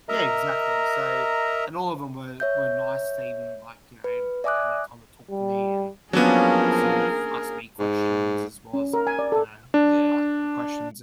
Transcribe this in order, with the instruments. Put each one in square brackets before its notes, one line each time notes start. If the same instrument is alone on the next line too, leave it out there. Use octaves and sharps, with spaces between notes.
[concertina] A#4 D#5 E5 A#5
[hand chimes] C#5 E5 G6
B4
D5 E5 G#5 D6 D#6 F#6
[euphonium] G3
[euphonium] F3 [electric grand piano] F#3 B3 [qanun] A#3 C#4 D4 [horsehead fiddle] G#4 A#4
[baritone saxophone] G#2
[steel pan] C#4
A#4
G#5
D5
A4
[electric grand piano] D4